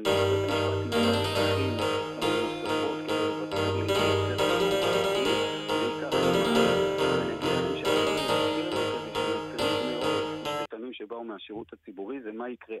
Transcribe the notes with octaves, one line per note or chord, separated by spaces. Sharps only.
G2 D#3 G3
G2 D#3
G2 D#3 A#3
C4
D4
D#4
G2 D#3 D#4
G#2 D#3
G#2 D#3 F4
G#2 D#3
G#2 D#3
G2 D#3
G3
G2 D#3 G#3
G#2 D#3 G3
F3
G3
G3
G#2 D#3 F3
G3
G3
G#3
G#2 D#3 G#3
G#2 D#3
F2 C3 D#3
F3
G3
A#3
F2 C3 D#3 G3
F2 C3 D#3
F2 C3 D#3
G#2 D#3 G3
G#3
G#3
D#4
G#2 D#3 D4
G#2 D#3
G#2 D#3
G#2 D#3 D4
G#2 D#3
D3